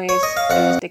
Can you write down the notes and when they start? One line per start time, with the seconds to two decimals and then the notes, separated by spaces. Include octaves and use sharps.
0.09 C#5
0.23 D#5
0.37 F5
0.50 F2 F#5